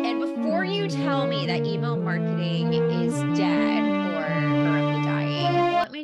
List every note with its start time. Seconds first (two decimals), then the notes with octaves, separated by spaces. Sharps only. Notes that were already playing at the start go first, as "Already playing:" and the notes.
Already playing: C#4 E4
0.36 A#3 D4
0.50 G3
0.63 F3
0.78 E3
0.92 D3 C#4
1.03 E3
1.13 D3
1.24 E3
1.35 D3
1.46 E3 A#3
1.56 D3
1.68 E3
1.78 D3
1.96 F3
2.03 E3 A3
2.59 A#3
3.15 C#3 D4
3.29 E3
3.43 F3
3.57 A3
3.71 A3
3.89 G3
4.27 E3 D4
4.38 D3
4.50 C#3
4.62 D3
5.38 C#3 F4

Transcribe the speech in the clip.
And before you tell me that email marketing is dead or currently dying, let me